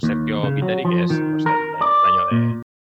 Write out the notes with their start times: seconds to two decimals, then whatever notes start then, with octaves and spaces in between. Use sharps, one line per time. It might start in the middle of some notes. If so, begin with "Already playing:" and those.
0.03 D#2
0.43 C#3
0.62 F#3
0.85 F3
1.10 D#3
1.46 A#4
1.81 D5
2.31 A#2